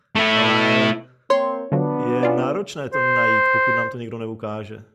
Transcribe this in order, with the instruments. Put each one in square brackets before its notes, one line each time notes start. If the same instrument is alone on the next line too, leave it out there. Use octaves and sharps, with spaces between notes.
[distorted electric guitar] A3 E4
[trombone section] A#3 C4 [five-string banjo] C#5 [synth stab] C6
[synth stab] D3 F3 F#3 [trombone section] B3 D4
[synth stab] C#4 F4 D5
[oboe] C5